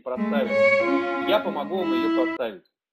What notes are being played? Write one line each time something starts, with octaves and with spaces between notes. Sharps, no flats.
G#3 A3
C#5
C#4 F4
G#3
E4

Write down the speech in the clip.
проставим. Я помогу вам ее поставить.